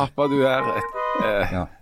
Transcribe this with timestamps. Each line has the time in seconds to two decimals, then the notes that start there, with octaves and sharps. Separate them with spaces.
0.19 B5
0.58 A#4 G#5 C6 A#6
0.94 G4 B4 D#5 C6